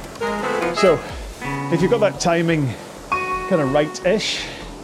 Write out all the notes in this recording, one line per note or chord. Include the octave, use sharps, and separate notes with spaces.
G#3 A#4
G#3 A3 B3 C4 F4 A4
E3 F3 B3
G#4 D#5 E5
C#3 B3
F#4 C#6 D#7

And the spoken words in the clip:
so, if you've got that timing kind of right-ish,